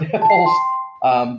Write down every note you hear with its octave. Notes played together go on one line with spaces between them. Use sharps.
A5
C7
G5
C6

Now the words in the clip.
nipples. Um,